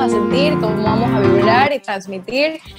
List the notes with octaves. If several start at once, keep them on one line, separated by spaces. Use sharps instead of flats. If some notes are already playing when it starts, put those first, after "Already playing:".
Already playing: A#3 F4
G#3
F2
D3
G3
C2
C3
A#2 G4
G#3 G4